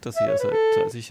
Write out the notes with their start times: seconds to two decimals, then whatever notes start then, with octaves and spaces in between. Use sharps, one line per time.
0.16 E5
0.28 C#5
0.39 B4
0.51 A4